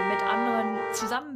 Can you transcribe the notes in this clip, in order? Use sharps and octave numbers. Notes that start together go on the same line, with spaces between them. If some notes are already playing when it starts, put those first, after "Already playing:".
Already playing: G4 A#4
G3
A#2
A3
A4